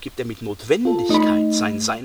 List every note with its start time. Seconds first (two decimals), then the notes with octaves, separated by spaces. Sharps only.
0.85 F4 A4
1.10 A3 D#4 B5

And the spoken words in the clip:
gibt, der mit Notwendigkeit sein Sein